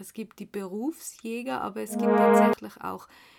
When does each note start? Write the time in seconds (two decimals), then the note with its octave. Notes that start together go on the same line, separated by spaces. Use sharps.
1.90 G#3 A#3